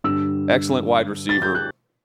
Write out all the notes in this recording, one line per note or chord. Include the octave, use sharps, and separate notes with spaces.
G2 D3 E6
A6
G6
F#6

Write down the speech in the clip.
excellent wide receiver,